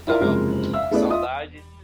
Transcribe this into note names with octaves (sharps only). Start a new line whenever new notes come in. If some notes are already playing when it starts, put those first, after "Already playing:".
E4 F4 A#4 D5 E5
F#1 C3 F3 G#3 C#4 A#4
E5 F5 E6
A3 B3 C#4 E4 G#4 D5
F4 D#5 E5 D#6